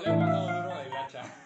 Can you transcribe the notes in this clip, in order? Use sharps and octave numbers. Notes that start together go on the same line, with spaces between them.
A2 E3 A3 D4 E5
F5
E5
F5
A5
A#5